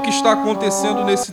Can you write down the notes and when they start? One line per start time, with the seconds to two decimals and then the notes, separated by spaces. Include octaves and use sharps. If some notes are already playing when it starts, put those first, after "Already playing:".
Already playing: C#4
0.49 G3
0.78 C#4
0.90 B3